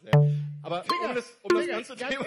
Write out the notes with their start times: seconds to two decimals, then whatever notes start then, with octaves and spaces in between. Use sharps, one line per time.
0.13 D3
0.89 C6
1.50 F4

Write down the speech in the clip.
Sehr. Aber Finger, um das, um das Finger, ganze ganz Thema...